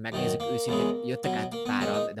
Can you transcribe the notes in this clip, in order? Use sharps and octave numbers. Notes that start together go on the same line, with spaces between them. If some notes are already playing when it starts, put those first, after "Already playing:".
F#2 D#3 F#3
A#3
E2 C#3 E3 G#3
B2 F#3
A#3
B3
A#2 G#3 C#4
D#4